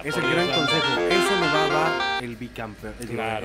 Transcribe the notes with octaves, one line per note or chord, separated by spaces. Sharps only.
C4 A#4
F4 A#4
F2 D5
C3 F5
A#3 D5
D4 A#4
F2
C3 F4
A#3 G4
D4 F4
F2 G4
C3 F4
A#3 F4
G4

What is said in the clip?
Es el Dios gran santo". consejo. Eso me va a dar el bicampeón, el, Claro.